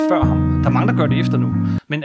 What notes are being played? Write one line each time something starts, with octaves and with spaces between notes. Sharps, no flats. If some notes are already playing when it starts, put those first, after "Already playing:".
Already playing: D#4
E2 C#3 F#3 B3
B2 F#3 B3 D4
B2 F#3 B3 D4
G#2 F3 A#3 C#4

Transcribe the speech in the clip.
før ham. Der er mange, der gør det efter nu. Men